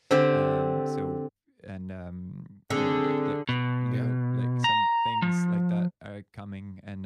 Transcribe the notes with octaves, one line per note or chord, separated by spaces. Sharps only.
D3 C4 G4 C5
D3 C4 D4 G#4
B2
A#5
F3